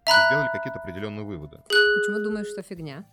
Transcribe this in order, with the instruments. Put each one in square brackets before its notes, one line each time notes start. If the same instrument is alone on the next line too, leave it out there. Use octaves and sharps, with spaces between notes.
[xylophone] E5 A#5 B5 F#6
G#4 F#6